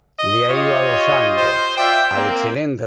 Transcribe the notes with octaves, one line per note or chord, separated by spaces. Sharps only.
D#5
F4 G4 C#5 D#5
C5
F4 D5 E5 G5
A#3 C4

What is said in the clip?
le ha ido adosando al excelente